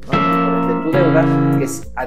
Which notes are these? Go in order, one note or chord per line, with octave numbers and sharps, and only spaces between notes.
F3 A#3 C#4 E5
C#3 E3 A#3 C#4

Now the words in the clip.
¿no? Y por ende tu deuda, que a